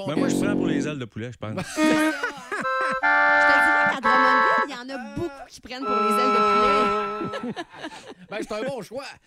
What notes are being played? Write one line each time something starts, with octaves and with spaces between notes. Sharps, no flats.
F#1
D#4
C5 E6
D4 D5 F5 G5
A4 C5 C#5 B5
G#3 E6